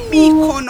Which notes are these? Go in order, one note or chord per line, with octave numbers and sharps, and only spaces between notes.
D#4